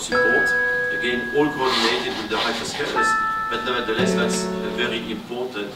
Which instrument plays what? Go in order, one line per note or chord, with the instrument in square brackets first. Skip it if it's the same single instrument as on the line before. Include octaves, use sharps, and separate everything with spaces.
[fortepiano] B3 E6 [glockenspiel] G#6
[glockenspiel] A5 E6 A6
[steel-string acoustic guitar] F#3 A3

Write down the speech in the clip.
support, again, all coordinated with the hyperscalers, but nevertheless, that's a very important